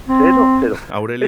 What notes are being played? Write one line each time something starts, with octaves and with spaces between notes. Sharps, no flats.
C4